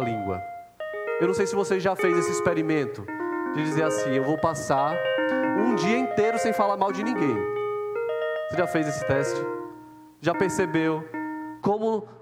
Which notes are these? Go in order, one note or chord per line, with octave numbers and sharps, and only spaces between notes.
F5
D#5
G#4
A#4
A#4
G#4
F4
G#4
D#4
F4
D#4
C4
D#4
G#4
C5
D#5
D#5
D#5
C5
C5
D#4
C4
D#4
F4
G#4
F5
F5
D#5
F5
C5
C4
D#4
G#4
G#4
G#4
A#4
D#5
D#5
D#5
F5
D#5
D#5
C5
A#4
F4
D#4
D#4
D#4